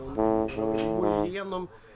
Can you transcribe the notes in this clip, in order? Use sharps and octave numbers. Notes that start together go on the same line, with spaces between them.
A2
A2
G#2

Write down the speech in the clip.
Och några, vi går ju igenom